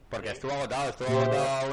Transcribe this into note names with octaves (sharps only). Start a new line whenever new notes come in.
A#2 G4 C5 E5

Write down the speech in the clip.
Porque eh, estuvo agotado, estuvo agotado.